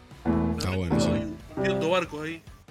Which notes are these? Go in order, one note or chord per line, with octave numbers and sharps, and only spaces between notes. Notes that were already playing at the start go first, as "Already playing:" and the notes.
E1 E2 E3 A3
E2 C3 E3 A3 D4
C3 G3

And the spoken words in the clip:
Está bueno, sí. Ahí, hundiendo barcos ahí.